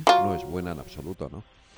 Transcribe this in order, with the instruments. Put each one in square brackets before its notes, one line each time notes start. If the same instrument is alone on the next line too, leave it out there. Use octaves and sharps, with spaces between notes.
[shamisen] F#3 F4